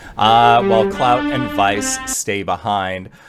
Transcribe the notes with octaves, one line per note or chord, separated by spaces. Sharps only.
G#4
G3
D4
C4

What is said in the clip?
uh, while Clout and Vice stay behind.